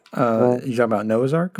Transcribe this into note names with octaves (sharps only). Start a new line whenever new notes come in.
B2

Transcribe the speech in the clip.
Uh, you talking about Noah's Ark?